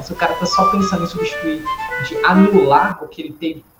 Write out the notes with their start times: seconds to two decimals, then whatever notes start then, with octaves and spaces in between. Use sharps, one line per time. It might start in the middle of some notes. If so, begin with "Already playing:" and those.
0.16 B5
0.51 D6
0.78 D#6
1.16 A4
1.30 D5
1.65 C6
1.78 A5
1.90 B4
2.13 A4
2.33 D#4
2.51 A4
2.73 D5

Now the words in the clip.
Se o cara está só pensando em substituir, de anular o que ele teve